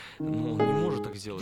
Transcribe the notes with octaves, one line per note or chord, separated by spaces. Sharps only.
D#3
G#2 G#4